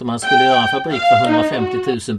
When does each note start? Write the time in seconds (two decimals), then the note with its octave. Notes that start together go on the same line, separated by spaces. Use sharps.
0.24 G5
0.92 F5
1.27 D#4
1.55 F#4